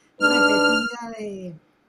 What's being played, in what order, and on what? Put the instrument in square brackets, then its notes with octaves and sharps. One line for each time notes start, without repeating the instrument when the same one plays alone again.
[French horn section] G#2 D4 B4 [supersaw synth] F6